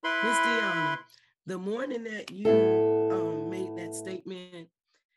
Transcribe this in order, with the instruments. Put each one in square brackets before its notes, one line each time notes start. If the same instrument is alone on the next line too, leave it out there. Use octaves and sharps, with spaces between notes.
[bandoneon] E4 B4 B5 C6
[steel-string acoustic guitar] A2 B3 E4 A4